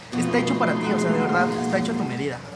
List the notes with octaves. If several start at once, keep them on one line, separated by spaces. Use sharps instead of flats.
F2 B2 A3 D#4 B4 C6
G#3 A#3 F#5